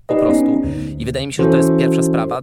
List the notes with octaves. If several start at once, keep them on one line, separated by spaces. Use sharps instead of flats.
D#4 G4 B4 D5 D#5
B3 C#4 D#4
D2
E3 C#4 E4 F#4 A4 C5